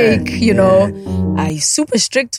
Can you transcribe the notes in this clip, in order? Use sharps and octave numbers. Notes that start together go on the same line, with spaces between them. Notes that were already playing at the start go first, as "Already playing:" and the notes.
Already playing: D#3
G1
F#2
D#3
G3
G3
F#2
D#3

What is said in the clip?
break. You know, yeah. Uh, he's super strict.